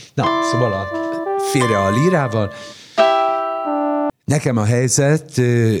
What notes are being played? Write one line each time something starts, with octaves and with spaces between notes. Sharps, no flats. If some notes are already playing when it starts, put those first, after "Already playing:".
E4 D5 C6
E4
G4
D5 C6
E4 G4 E5 G5
D4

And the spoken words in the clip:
Na, szóval a, félre a lírával. Nekem a helyzet